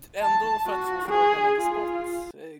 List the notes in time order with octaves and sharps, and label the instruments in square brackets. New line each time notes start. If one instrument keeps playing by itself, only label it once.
[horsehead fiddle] A5
F#4
G#4
F4